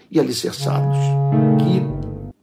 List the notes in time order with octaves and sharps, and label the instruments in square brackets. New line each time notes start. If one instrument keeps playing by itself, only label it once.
[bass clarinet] C#3
[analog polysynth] A#2 D#3 A3
G1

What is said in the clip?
e alicerçados. Que